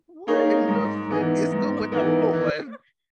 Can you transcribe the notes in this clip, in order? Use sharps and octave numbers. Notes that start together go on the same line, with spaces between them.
A#3 D#4 G#4 C#5
G#2
E3 B3 D#4
G#2
E3 B3 D#4
E3